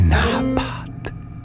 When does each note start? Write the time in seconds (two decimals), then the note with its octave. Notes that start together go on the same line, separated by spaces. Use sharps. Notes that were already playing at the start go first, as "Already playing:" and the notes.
0.15 A3
0.23 A#3
0.31 C4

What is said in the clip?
nápad.